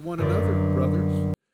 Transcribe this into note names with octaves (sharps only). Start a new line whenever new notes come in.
G1 F#2 D5